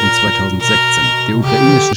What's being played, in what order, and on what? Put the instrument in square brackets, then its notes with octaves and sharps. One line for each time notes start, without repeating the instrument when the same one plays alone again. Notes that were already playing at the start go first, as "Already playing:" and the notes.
Already playing: [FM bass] A#2 [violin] A#4
[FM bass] B2 [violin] A#4
[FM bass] B2
B2
[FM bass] C#3 [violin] G4
[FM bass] E3
D3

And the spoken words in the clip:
und 2016, der ukrainischen